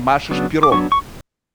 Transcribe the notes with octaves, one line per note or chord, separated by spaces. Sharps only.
C#3 F#3 B3 D4
D6
F#3 B3 D4 C#6
C#6